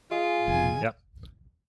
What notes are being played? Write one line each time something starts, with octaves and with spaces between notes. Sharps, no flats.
G#3 F4
F1 G#5